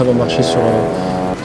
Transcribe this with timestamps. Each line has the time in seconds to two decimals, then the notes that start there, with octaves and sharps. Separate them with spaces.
0.11 E2
0.90 F#2